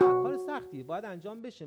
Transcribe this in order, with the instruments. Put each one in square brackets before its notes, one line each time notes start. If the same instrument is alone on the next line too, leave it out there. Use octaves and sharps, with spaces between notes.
[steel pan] F#4